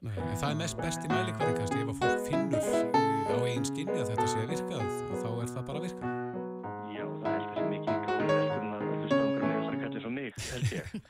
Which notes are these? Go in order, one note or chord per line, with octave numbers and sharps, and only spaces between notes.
E3 B3
A2
E3 B3
A2 F#4
E3 B3 G#4
C#3 G#4
G#3 B3 F#4
C#3 E4
D#4
G#3 B3
E4
C#3 A4
G#3 B3
C#3
G#3 B3
B2 A4
F#3 B3
B2 G#4
F#3 B3
B2
F#3 B3
B2 F#4
F#3 B3
G#2
D#3 G#3
G#2 E4
D#3 G#3 E4
G#2 E4
F#4
D#3 G#3
C#5
G#2
D#3 G#3
C#3 C#5
E3 A3 C#4
C#3